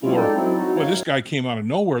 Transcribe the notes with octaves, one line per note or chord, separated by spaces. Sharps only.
F#3 G#3 A#3 C#4 E4 F4
G#3 D#4 A4 D5 G5
F#3 C4 E4
D#4 F#4
F#2 C#5 F5